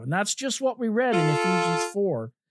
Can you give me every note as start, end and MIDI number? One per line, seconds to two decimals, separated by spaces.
1.13 1.86 65
1.13 1.86 69